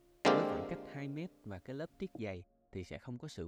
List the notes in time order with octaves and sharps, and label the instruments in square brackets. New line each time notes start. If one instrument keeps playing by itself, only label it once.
[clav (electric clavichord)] D3 G#3 A#3 C4 F4 G4